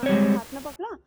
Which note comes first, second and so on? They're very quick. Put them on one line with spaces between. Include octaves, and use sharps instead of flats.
C4 C#5 G3 G#3